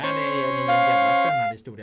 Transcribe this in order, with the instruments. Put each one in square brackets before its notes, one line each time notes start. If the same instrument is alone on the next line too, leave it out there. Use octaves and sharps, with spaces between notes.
[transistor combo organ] C#4 C5 C#5
[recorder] F5